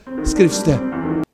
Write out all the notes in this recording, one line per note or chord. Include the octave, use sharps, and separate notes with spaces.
C4
D#3
D4
G3
C4
E2
D#3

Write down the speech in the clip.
skriftsted.